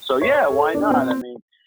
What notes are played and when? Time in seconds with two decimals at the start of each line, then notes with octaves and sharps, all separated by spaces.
0.21 C#5
0.51 A4
0.75 D4
0.91 C4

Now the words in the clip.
So yeah, why not? I mean,